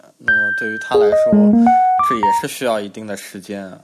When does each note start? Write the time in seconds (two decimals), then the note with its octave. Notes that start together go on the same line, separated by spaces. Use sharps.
0.28 G6
0.94 G#4
1.12 D#5
1.33 G#3
1.53 A#3
1.67 F#5
1.99 D6
2.23 A#5